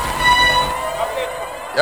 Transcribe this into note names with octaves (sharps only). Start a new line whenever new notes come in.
B5